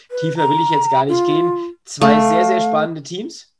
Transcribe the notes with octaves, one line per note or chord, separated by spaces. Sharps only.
B4
A#5
F4
A3 F5